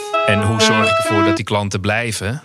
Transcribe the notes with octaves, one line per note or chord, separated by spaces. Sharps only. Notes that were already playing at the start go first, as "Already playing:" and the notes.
Already playing: G#4
E5
A3
A3
E5
E4